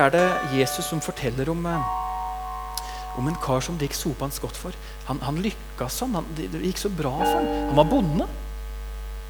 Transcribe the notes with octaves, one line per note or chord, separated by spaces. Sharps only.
F#4 D5 F#5
F#5 A#5 C6 C#6
G2 A#4 G5 G#5 F#6 F7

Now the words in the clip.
er det Jesus som forteller om, eh, om en kar som det gikk sopende godt for. Han, han lykkes sånn. Han, det, gikk så bra for han. Han var bonde.